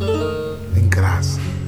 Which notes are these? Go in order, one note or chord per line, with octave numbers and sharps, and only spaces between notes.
G3
A4
D#4
D#3